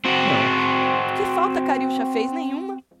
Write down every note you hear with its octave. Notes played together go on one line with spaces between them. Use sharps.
C4 F#4